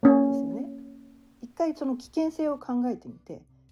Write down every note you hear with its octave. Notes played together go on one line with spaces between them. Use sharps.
A#3 C#4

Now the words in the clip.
ですよね。一回その危険性を考えてみて